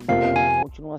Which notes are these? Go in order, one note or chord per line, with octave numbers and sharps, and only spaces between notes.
F2 C3 F3 A#3 F5
G#5